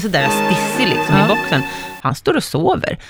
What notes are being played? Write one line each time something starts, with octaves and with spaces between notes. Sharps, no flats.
D#3 G#3 C#4 A5
D#3 F#3 B3 A5
F#3 C#4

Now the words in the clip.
sådär stissig liksom Ja. i boxen. Han står och sover.